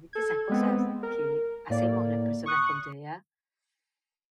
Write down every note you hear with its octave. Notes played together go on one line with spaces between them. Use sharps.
A4 G#6
G#3 B3 C4
A#4
A2 A#3 D5
C#6 D#6 F#6 C#7